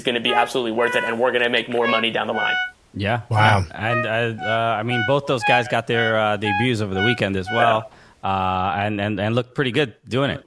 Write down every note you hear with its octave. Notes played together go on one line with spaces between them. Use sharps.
G#4
B4
C#5
F#5
F#5
D#5
F#5
F#5
G#5
F#5
G#5
F#5
F#5